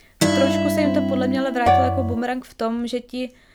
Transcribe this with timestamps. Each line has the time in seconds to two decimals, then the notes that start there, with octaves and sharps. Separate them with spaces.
0.21 G2 D#4 E4 E5
0.85 C4
1.66 F#2 C#5 D5 F#5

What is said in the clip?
Trošku se jim to podle mě ale vrátilo jako bumerang v tom, že ti